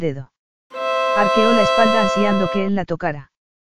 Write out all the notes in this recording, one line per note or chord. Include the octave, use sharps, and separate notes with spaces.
C5 E5